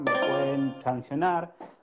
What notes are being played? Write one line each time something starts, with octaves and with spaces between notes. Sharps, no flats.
D5
C4
F4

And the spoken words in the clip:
me pueden sancionar,